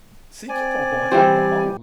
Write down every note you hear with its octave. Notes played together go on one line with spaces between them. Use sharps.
C4 D5 G#5
E3 G3 C4 G4 C5